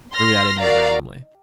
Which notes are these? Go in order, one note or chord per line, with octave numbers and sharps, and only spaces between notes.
C6 F6 A#6
F#4 A#4 D5 F5 A#5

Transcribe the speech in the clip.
threw that in there randomly.